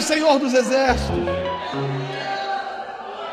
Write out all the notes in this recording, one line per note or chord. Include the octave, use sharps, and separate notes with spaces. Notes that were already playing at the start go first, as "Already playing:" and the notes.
C#2
F2
C#5
B5
C#3
G#6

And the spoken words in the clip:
Senhor dos Exércitos.